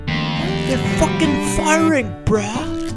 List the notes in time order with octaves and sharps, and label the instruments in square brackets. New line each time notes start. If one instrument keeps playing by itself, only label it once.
[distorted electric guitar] F2 [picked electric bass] D#3 A3 A#3
[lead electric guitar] G3